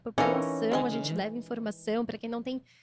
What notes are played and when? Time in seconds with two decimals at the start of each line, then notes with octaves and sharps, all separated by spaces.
0.18 E3 C#4 D#4 A4 A#4 C#5 F5
0.72 G#3 D#5 G#5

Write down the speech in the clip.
população, Uhum. a gente leva informação para quem não tem